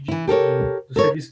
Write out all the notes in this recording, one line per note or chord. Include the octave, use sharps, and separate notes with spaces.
E3 E4
G4 A4 A#4 C#5
A4 A#4 C#5